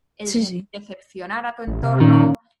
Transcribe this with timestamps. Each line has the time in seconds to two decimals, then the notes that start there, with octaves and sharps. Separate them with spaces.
1.67 A1
1.83 C3
2.00 A#2 D#3 C#4